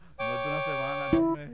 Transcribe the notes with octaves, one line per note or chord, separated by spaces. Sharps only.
C#5 G5 D6
E4